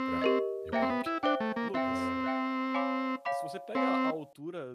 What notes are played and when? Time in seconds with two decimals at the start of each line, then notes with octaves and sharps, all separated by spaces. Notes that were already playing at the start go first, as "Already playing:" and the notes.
Already playing: C4
0.22 G4 A#4 D#5
0.72 A#3 C5 E5 G5
0.82 C4
0.90 B3
1.06 E4
1.23 D4 C5 E5 G5
1.40 A3
1.56 A#3
1.74 C4 C5 E5 G5
2.24 C5 E5 G5
2.74 C#5 F5 G#5 B5 D6
3.25 C#5 F5 G#5 B5 D6
3.75 C4 C#5 F5 G#5 B5 D6